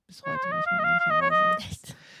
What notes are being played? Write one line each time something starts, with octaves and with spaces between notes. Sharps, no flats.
C#5
C5
C#5
D#5
F5
D#5
F5
F5
D#5
C#5
D#5